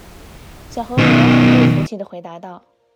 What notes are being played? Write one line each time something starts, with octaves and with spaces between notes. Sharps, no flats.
B2 D#3